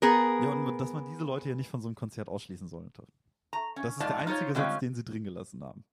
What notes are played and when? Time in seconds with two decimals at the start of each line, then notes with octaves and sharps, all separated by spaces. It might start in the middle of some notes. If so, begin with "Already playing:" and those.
0.02 B3 G#4 A#4
3.53 A#5
3.76 C#4
4.00 G#2 F3 F4 D5 A5
4.27 D#4 F4 C5 C#5
4.55 D3 G3 G#3 C4 C#4 F4